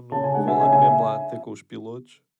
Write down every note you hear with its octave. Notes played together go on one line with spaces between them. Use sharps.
C#3 A5
G#5
G#3 D4 F#5
E5 G#5
C#3 E5 G#5
E5 G#5